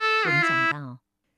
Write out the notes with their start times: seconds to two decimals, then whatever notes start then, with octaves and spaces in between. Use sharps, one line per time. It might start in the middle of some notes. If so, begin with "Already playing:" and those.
Already playing: A4
0.27 F4
0.43 E4